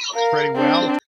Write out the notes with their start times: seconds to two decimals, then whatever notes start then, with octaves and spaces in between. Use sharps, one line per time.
0.14 A#4 F5
0.55 C4 D4